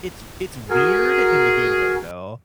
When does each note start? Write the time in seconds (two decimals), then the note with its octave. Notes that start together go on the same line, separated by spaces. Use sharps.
0.70 F#4 G#4 A#4 G#5